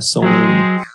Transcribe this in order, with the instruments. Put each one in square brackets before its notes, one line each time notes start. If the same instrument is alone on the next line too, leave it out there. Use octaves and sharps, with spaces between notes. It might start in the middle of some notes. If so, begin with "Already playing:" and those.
[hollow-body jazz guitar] F#3 [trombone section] G#3 C4